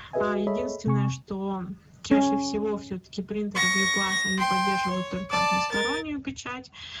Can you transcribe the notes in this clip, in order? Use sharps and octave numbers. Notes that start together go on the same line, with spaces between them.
F#4 G#4 B4 D#5 E5 G#5
G#4 A4 C#5 D#5 E5 B5
C3 G#5 C#6
C#4
C#6 A#6
A#6
G5 C6
C#5
D5 A5
A#4 A6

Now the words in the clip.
А Единственное, что чаще всего все-таки принтеры ViewPlus, они поддерживают только одностороннюю печать,